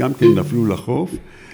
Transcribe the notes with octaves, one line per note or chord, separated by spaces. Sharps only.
D3 F4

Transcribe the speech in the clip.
גם כן נפלו לחוף,